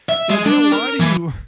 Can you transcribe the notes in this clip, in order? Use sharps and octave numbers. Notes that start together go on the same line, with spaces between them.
E5
G#3
D4
A#4
E3